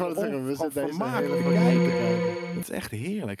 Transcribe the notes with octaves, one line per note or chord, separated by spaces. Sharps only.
F3 B4 C#7